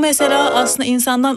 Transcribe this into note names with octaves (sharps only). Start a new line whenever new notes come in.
D2 D5 F5